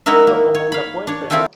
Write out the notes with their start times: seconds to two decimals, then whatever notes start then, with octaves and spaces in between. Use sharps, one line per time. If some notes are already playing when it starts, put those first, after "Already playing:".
0.06 G#3 D#4 E4 F#4 A#4 E5
0.27 A#3
0.55 C#5
0.72 F5 B5
1.07 D4 C#5
1.30 C4 E4 F4 A4 E5 G5